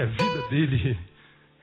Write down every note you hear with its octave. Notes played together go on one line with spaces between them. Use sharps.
B4